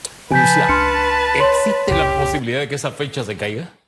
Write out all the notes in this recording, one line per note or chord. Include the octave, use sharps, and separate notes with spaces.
C#3 F3 B4 G#5 A5 G6 B6
C#2 D4 C6 F6 C#7
C#5 C6 F#7
F1 C2 C#3 G4